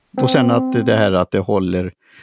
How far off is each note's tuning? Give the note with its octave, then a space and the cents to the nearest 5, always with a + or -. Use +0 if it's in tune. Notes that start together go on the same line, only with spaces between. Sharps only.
C4 -20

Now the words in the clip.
Och sen att det här att det håller